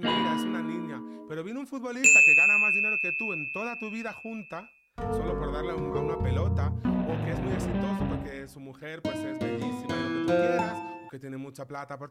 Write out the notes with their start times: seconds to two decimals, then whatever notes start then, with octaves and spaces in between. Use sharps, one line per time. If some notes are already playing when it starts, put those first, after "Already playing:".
0.03 A#3 D#4 G#4 B4
2.04 D#7 E7
4.98 G1 C#3 A#3 A4
5.27 F#2
5.77 C#2 D3
5.95 A4
6.20 F2 A#2 D3 F#3 A3
6.85 D#1 F#3 B3
7.09 A2 D#3
7.32 G#1 C3
7.49 D1 A#1 F#2 A#2
7.74 G3
8.00 F1 C2 C#3
9.05 D#4
9.41 A#2
9.61 B3
9.89 E3
10.28 F3
10.59 A5